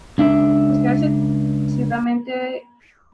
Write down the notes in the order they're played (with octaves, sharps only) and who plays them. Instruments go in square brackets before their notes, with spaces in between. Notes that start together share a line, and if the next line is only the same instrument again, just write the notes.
[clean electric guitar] C#2 D4 E5